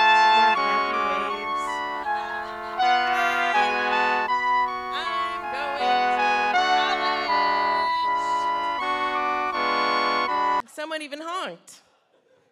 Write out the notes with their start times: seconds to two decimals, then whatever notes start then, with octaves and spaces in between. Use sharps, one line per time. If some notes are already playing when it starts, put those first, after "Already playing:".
Already playing: A3 F4 A5
0.54 G#3 C#4 F#4 C#6
0.91 D6
1.28 A3 D4 F#4 C#6
1.66 B5
2.03 A3 F4 G#5
2.78 B3 F4 F#5
3.16 F5
3.53 G#3 B3 F#4 G#5
3.91 A5
4.28 B3 F#4 B5
4.66 C#6
5.03 A3 F4 C#6
5.41 G#5
5.77 G#3 B3 F#4 F#5
6.15 G#5
6.53 A3 D4 F#4 F#5
6.90 C#6
7.27 G#3 D4 F#4 B5
8.03 G#3 D4 F4
8.77 B3 D4 F#4 C#6
9.14 D6
9.52 G#3 B3 D4 F4 C#6
10.26 G#3 D4 F#4 B5